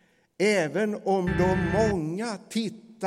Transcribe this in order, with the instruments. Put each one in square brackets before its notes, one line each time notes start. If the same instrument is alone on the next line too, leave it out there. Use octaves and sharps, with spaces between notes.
[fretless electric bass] G1 C#2 [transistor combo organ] E3 G3 A5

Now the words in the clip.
även om de många tittar